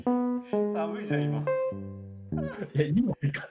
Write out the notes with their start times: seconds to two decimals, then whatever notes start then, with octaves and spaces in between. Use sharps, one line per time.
0.07 B3
0.53 G#3
1.10 D3
1.47 C5
1.72 G2
2.32 D#2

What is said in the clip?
寒いじゃん、今。いや、今か、